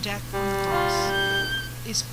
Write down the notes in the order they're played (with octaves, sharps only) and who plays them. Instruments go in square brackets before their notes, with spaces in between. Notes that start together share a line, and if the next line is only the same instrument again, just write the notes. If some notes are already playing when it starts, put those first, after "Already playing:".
[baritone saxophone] G3
[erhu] F4
G6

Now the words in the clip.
death on the cross is